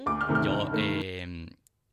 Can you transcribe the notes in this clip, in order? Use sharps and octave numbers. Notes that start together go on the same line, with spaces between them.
D2 D6
F6
C3 D#3 A3
F6
G2
D#3 A3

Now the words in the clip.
Yo, eh,